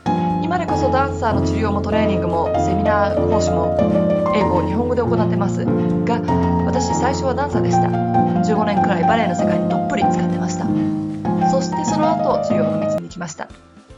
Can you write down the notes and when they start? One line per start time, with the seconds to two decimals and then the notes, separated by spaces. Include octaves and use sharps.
0.06 G2 F3 G#5
0.68 F2 D#3 G#5
1.30 F2 C3 D#3
1.92 F2 D#3 D#5
2.46 D#5
2.54 F2 D#3 F5
2.86 D#5
3.16 F2 D3 F3 D5
3.32 D#5
3.47 F5
3.63 D#5
3.78 G#2 F3 D5
3.95 D5
4.10 D5
4.26 C6
4.41 F2 A#5
4.46 D#3
5.04 A#2 F3
5.65 G2 D3 F3
6.28 F2 C3 F3 A#5
6.43 A#5
6.59 A#5
6.75 G#5
6.90 F2 D#3 A#5
7.52 A#2 F3
7.73 G5
7.93 F5
8.14 G2 F3 G5
8.36 F5
8.55 G#5
8.77 G2 F3 G5
9.03 G5
9.08 F5
9.39 G#2 F3 D#5
9.70 F5
10.01 G2 F3 G5
10.64 G#2 D#3
11.25 G#2 F3 G#5
11.41 G5
11.72 A#5
11.87 G#2 D#3 G#5
12.03 F5
12.19 D#5
12.34 D5
12.50 G#2 D#3 D#5
12.82 D#5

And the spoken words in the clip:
今でこそダンサーの治療もトレーニングもセミナー講師も英語、日本語で行ってますが、私最初はダンサーでした。15年くらいバレエの世界にどっぷり使ってました。そしてその後治療の道に行きました。